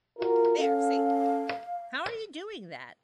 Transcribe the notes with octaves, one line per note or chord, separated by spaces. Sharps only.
F4 F#4 A#4
C#4 A4 F5